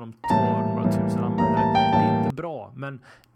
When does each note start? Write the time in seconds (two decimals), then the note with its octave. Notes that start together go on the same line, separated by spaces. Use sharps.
0.24 A#5
0.30 A2 E3 G3 A#3 A5
0.84 A2 E3 G3 A#3
1.38 A2 E3 G3 A#3 A#5
1.57 A5
1.75 G5
1.93 A2 E3 G3 A#3 A5